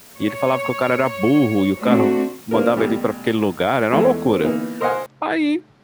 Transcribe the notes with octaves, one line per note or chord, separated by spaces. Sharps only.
C#5
A3 C4 D4 F#4
A#3 C4 D4 A#4
A1 B2 G3
E2 E3 G#3 A3 C#4
C4
E3 A#3 B3 D#4
A#4 C5 D#5 F5 F#5 G#5